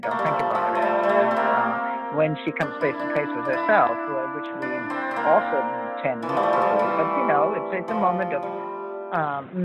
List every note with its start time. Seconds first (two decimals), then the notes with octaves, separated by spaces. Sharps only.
0.03 A#3
0.11 A3
0.19 G3
0.28 F3
0.55 F3
0.75 A3
0.82 G3
1.03 G3
1.09 A3
1.31 C4
1.37 A#3
2.63 D4
2.81 E4
2.99 D4
3.45 D4
3.53 E4
4.62 D4
4.90 C4
5.11 C4
5.16 A#3
6.22 E3
6.29 F3
6.37 G3
6.43 A3
6.53 F3
6.62 G3
6.79 E3
7.88 F3
8.43 G3